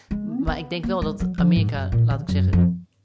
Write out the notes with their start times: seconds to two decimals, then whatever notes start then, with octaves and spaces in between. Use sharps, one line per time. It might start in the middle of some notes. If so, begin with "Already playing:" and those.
0.11 G#3
0.40 D4
0.47 B3
0.84 A#3
1.02 G#3
1.20 F#3
1.38 F3
1.56 G#2
1.74 F#2
1.92 A#2
2.10 D3
2.29 F#2
2.53 F2